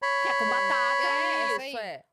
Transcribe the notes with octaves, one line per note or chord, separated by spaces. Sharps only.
C#5 B5